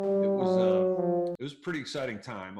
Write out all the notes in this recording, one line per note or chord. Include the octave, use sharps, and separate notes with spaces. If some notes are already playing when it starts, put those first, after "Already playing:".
Already playing: G3
F#3
F3